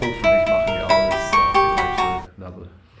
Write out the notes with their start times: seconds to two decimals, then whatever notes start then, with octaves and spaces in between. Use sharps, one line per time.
0.02 A#4 B5
0.24 E4
0.46 E4
0.67 A#4
0.89 E4 B5
1.11 G4 B5
1.32 A#4 C#6
1.54 G4 C#6
1.77 F#4 B5
1.98 F#4 A#5